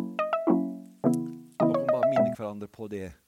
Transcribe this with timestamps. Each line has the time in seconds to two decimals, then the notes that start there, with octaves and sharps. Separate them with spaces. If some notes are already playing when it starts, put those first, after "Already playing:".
Already playing: F#3 A#3 C#4 E4
0.19 D#5
0.33 E5
0.47 F#3 A#3 C#4 E4
1.04 C#3 E3 B3 E4
1.60 C#3 E3 B3 E4 D#5
1.74 C#5
1.89 D#5
2.03 E5
2.16 B2 G#3 B3 E5